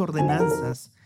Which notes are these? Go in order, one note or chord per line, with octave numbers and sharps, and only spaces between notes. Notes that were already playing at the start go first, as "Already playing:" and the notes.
F2 D#3 F#3 G#5
F#5
A#4
A#4